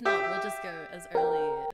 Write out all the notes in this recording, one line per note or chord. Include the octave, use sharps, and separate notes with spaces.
G4 E5
A#4 G5